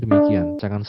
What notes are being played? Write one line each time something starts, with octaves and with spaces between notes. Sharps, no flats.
D4